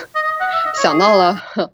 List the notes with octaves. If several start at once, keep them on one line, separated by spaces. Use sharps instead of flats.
D#5
D#5
F#5
E5
D#5
C#5
G#4